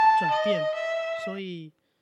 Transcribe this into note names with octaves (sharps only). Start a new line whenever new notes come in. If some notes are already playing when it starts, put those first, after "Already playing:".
Already playing: A5
D#5
E5